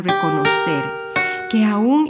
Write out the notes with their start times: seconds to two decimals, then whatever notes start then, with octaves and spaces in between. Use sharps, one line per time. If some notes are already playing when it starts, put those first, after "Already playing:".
0.08 G4
0.45 A#4
1.16 F#4